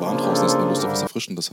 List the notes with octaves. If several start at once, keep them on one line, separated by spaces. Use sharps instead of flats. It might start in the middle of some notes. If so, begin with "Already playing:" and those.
Already playing: C#3 F3 A#3 D4
F4
G4
F4 A4
G2 D3 G3 D4 G4 A#4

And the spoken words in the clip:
warm draußen ist und du Lust auf was Erfrischendes